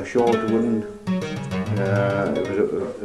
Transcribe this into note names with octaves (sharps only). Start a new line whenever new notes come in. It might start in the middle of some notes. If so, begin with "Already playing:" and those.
B3
G#3
A3
G#3
F#3
D#3
C#3
F#2
G#2
B2
A2
B2
C#3
A3
C#4
D#4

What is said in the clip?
a short wooden, uh, it was a,